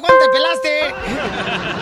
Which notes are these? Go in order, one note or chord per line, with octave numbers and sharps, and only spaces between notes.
C5